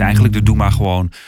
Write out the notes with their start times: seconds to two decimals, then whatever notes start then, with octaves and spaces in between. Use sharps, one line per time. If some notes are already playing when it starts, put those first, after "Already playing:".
Already playing: G#1 G#3
0.10 G#2
0.42 C#2